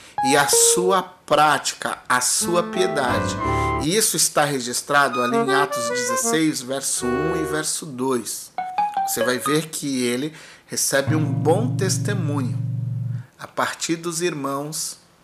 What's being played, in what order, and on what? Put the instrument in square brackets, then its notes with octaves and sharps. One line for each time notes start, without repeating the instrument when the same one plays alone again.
[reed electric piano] G#5
A#4
[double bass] A3
[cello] G4 E5
[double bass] G#1 [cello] F#2 [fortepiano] D4 B4 C5
[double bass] D2 A2 [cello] E4 G4 [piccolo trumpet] C6
[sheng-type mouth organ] D#6
A#3
G4
D5
B4
C5
A#3
[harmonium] D#2 D#3 [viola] F#4
[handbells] F#5
G#5
G5
C#5
D#6
[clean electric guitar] A#2 C#3 E3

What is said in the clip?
e a sua prática, a sua piedade. E isso está registrado ali em Atos 16, verso 1 e verso 2. Você vai ver que ele recebe um bom testemunho a partir dos irmãos